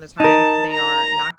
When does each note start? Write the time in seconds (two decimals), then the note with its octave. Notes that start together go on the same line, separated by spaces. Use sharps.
0.20 D#4 A#4 A5
0.71 A#5